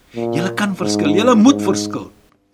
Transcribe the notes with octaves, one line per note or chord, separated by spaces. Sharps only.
A#2
G#2
G#2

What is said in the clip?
Julle kan verskil, julle moet verskil.